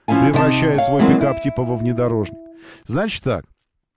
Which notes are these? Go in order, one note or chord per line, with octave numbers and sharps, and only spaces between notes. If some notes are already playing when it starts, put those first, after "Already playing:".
F3 C#4 E4 F5 G#5
C3 D#4 C#5 A5
C#5 F5
E3 F#3 G#3 A#3 C4
E4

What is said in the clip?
превращая свой пикап типа во внедорожник. Значит так,